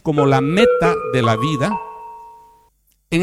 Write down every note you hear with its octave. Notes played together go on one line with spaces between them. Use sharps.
A#4
B4
A4
C#6
A#5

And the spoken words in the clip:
como la meta de la vida? En